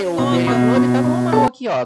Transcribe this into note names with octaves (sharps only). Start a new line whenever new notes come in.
B2
B2
B2
B2
B2 A4